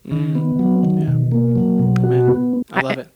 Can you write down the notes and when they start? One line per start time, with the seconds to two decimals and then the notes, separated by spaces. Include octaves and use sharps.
0.12 D#3
0.35 B3
0.59 F#3
0.83 D#3
1.08 B2
1.32 A#3
1.56 F#3
1.79 B2
2.04 F#4
2.28 B3